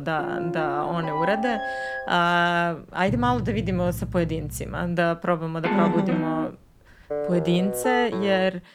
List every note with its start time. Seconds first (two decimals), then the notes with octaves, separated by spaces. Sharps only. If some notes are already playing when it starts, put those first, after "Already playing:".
0.18 C#3 F4
1.03 C#4 G4 B5
1.25 E5
1.44 C5 G#6
3.08 B1 A2 C3 D#3
5.65 B3 F4 G#4 F#5 A5
6.09 B3 D#4
7.10 D3
7.31 D#2
7.57 B2
7.85 A4
8.12 A2